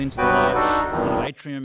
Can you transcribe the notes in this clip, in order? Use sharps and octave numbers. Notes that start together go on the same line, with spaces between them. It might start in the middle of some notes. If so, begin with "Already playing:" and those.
G2 F#3 B3 F#4 B4 G5
D4 D#4 F#4 A4
E2 G2 C3 D#3 F3